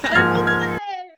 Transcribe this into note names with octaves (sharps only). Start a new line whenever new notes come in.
A#6
G#2 F3 A#3 F6 G#6
F6 G#6